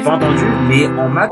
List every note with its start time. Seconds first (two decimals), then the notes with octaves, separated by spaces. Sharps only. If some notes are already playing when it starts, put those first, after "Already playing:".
Already playing: A3 C4
0.20 E2 C3 E3
0.69 C3 E3